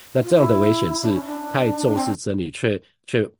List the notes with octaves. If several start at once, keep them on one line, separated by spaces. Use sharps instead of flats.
F4
E4
D4
C#4
D4
C4